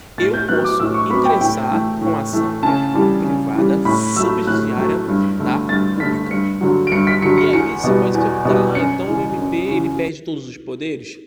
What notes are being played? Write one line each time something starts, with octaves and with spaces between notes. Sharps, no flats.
A2 A6
G6
F#3 B3 F#6
D6
A2 E6
C#6
F#3 B3 B5
G5
A2 G5
E3 A3
A2
E3 A3
C#3 A5
E3 G3
C#3
E3 G3
A2 B5
F#3 A3 E6
A2 F#6
F#3 A3
G2
D3 A3
G2 A6
D3 A3 B6
G2 C#7
D3 F#3
D7
G2 C#7
B6
D3 F#3 C#7
C#7
E2 C#7
B2 G3 B3
E2
B2 G3 B3
F#2 C#7
C#3 E3
F#2
C#3 E3